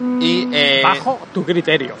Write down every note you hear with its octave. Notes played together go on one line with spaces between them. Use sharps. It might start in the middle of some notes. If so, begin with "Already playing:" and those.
Already playing: B3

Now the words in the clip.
Y, eh, Bajo tu criterio.